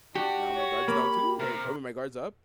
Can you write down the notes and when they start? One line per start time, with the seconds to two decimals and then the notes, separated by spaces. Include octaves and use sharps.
0.16 D4 F#4 G4
0.56 C#5
0.88 A#3 B5
1.39 C3 A#4